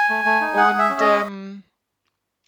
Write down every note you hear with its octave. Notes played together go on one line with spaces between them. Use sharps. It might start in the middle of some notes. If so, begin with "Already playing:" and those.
Already playing: G#5
A3
A3
D#4
G#4 F#5
G#4
E5
C#4
D#5
G#4